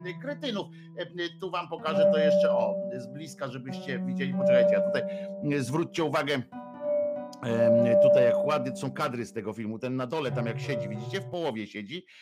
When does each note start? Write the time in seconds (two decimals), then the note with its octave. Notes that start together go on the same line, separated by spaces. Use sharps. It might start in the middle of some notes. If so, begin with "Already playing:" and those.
Already playing: E3
1.78 A#3
1.87 G3
1.94 F#3
2.03 G3
3.68 F#3
4.32 G3
4.63 A#3
6.52 B3
6.74 D4
6.84 C#4
7.16 B3
7.47 G3
7.78 G3
8.10 A#3
10.26 C#3
10.31 B2
10.63 A#2
10.95 B2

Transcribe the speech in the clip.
kretynów. Tu wam pokażę to jeszcze o z bliska, żebyście widzieli. Poczekajcie, ja tutaj zwróćcie uwagę Tutaj jak ładnie są kadry z tego filmu, ten na dole tam jak siedzi, widzicie, w połowie siedzi,